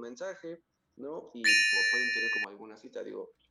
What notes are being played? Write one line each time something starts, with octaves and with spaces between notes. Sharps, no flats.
A6 A#6 D7 D#7 F7